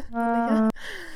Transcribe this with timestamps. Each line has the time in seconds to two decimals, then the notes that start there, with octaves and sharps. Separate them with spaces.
0.11 A#3
0.49 A3